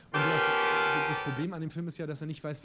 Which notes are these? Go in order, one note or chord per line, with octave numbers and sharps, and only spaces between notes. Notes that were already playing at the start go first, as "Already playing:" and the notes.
B3 C#4 F4 G4 A4 A#4